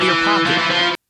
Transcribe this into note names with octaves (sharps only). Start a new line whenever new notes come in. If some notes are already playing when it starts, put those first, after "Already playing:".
E3
F3
E3
F3